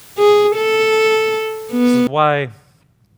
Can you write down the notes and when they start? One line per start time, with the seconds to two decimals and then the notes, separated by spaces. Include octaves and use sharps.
0.19 G#4
0.56 A4
1.72 B3